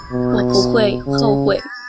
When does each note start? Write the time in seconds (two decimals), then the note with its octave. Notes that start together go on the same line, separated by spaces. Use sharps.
0.12 B2
1.07 C#3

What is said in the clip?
我不会后悔